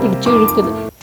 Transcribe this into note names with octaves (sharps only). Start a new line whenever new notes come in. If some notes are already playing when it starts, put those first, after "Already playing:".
Already playing: C3 G3 A#3
F2 D#3 A#3 D6
A2 A3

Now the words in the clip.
இழுக்குது.